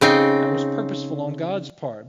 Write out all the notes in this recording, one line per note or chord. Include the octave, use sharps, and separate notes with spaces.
C#3 C4 D#4